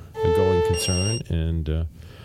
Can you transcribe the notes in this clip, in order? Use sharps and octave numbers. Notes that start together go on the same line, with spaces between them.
A4
F7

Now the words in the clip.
a going concern, and uh,